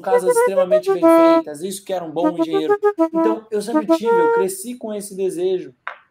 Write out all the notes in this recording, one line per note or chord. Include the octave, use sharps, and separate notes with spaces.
B4
B4
A#4
B4
C#5
D#5
G4
E4
D#4
E4
G4
G#4
G#4
E4
E4
D#4
E4
A#4